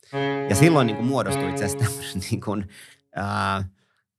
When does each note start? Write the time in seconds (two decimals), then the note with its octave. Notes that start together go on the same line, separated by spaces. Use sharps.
0.13 C#3
0.51 C#3
1.28 C#3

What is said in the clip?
Ja silloin niin kuin muodostui itse asiassa niin kuin, ää,